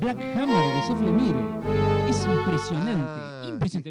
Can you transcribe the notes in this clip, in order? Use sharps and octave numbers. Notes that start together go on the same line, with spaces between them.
C4
C#4 F4 A#4
E2 A3
G1 G#3 A4
F#4 A4